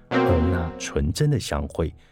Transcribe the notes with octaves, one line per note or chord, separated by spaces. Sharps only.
B2 F#3 A#3 C4